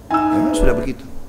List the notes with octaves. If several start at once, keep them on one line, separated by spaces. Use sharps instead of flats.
D#4 E4 G#5 E6
D4 G#4 B4